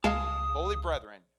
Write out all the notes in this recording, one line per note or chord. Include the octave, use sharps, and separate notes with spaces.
C#2 G#3 F5 A5 D#6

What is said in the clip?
Holy brethren,